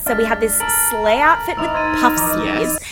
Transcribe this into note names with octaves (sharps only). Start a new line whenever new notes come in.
G#3 D4 F6 A6 B6
A4 A#4 A6 D7 F#7
A2 E3 D#4 E4 D#5 E6 F7
C5 G#6 A6 D#7
E3 F3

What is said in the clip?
So we had this sleigh outfit with puff sleeves, Yes.